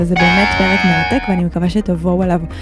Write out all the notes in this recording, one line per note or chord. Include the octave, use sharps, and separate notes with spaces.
F#5 G#5